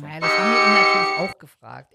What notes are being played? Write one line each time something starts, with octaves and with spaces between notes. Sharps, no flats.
G#2 G4 D#5 C6 E6 C#7